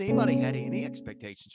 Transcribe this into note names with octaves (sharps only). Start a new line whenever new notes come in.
C3 A3 B3 C#4